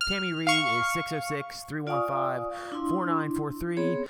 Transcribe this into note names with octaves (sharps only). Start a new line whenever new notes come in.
F6
F5 C#6
F4 D5 F5 G#5 C#6 D#6
D4 E4 C6
B3 C4 G#4 C#5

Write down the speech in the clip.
Tammy Reed is 606 315 4943.